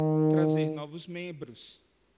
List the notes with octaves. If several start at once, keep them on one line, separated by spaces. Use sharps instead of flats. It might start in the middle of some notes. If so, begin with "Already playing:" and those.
Already playing: D#3